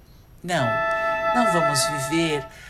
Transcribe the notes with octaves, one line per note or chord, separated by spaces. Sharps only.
E5 A5